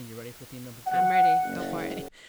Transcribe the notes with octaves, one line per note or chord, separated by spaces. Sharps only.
F#5
F#1